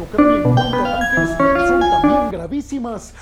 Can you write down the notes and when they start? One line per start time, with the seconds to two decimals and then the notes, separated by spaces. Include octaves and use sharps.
0.18 D4
0.45 B2
0.57 G5
0.73 B3
0.85 F5
1.01 G#6
1.17 E3
1.40 C#4
1.55 F4
1.81 G#5
2.04 D4